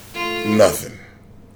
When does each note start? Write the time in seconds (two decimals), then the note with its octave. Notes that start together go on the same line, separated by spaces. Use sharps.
0.14 A3 F4
0.39 E4